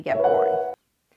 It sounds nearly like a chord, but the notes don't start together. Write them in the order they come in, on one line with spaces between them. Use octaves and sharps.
E5 C#5 B4 F#5 A#4